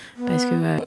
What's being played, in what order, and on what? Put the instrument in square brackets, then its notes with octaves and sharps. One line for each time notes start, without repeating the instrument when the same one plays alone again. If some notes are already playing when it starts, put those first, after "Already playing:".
[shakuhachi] B3